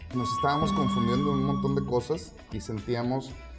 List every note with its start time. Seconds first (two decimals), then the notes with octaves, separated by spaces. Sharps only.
0.15 C#6
0.62 G3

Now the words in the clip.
Nos estábamos confundiendo en un montón de cosas y sentíamos